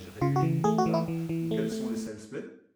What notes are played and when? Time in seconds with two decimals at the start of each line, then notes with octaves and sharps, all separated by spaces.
0.21 C#3 F4
0.36 F#4
0.43 E3
0.64 A3 G#4
0.78 F#4
0.86 E3
0.94 E4
1.08 E3
1.29 E3
1.51 A3
1.72 A3